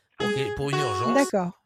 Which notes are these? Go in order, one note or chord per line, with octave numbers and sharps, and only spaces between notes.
G#4
F#4